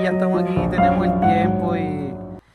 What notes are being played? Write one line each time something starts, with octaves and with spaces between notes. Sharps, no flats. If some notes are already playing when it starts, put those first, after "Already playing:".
Already playing: F#3 D#5
F#3
F3
A#1
F#2 F5
F3
G#2 F#5
F#3